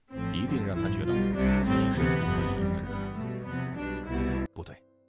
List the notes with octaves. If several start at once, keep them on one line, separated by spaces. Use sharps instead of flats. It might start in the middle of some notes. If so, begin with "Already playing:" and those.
A1 A2 F3 C4
G1 G2 D3 F3
A1 G2 F3 E4
B1 B2 G3 F4
C2 C3 G3 D4
A1 A2 G3 C4
D2 C3 E3 B3
G1 F2 C3 F3
F2 E3 G3
G1 G2 E3 G3 B3
B1 B2 G3 A3
E2 C3 F3 B3
B1 B2 G3 D4
C2 B2 G3 E4